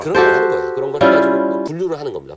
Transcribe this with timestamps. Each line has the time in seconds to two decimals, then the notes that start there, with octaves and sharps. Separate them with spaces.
0.15 F#4 G4 A4 C5
1.01 G3 C#4 E4 F4